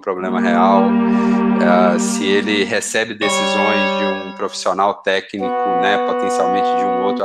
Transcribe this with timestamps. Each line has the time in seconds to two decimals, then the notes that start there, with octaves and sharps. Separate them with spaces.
0.21 G3 A#3
3.23 G3 C#5
5.40 B3 F#4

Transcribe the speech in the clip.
problema real, uh, se ele recebe decisões de um profissional técnico, né, potencialmente de um outro